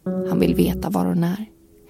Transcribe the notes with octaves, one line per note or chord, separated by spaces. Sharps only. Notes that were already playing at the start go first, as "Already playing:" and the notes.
F#3
C2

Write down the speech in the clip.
Han vill veta var hon är.